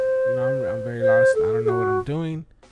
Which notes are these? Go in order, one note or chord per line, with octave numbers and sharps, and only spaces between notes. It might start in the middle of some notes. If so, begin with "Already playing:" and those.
Already playing: C5
C5
A4
A4
F#4